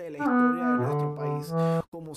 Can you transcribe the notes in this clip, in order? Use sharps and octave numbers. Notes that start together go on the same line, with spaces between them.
D4
B3
B3
B2
D3
D3
E3